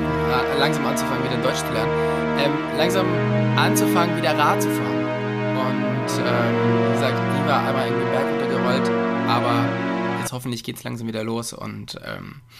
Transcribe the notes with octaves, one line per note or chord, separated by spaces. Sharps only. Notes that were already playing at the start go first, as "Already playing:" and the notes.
Already playing: D#2 D#3 A#3 E4
B2 G#3 D#4
A#2 F#3 A#3 E4
A#2 F#3 C#4 E4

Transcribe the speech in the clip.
langsam anzufangen, wieder Deutsch zu lernen, ähm, langsam anzufangen, wieder Rad zu fahren. Und ähm, wie gesagt, Riva einmal irgendwie einen Berg runtergerollt, aber jetzt hoffentlich geht es langsam wieder los und ähm,